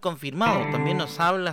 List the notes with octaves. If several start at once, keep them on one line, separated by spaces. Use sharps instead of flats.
E3
G3
D3